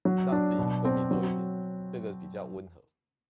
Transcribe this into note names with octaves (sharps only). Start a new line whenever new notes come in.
F#3
D4
B2
C4
F#3